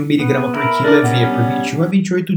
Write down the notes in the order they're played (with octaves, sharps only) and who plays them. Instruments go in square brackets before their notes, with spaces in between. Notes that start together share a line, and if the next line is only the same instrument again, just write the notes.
[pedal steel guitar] B3
E4 A#4
[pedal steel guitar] D4 D5 [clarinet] A#4
[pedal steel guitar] G3 C#4 [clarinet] B3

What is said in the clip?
1mg por quilo EV por 21 a 28